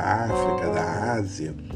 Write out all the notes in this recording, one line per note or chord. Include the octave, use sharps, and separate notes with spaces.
F#3 C5
G#3